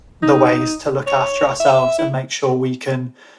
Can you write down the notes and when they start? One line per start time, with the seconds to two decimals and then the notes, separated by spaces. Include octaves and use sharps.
0.22 D#4
1.07 C#5
1.60 E5
1.99 E4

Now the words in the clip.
the ways to look after ourselves and make sure we can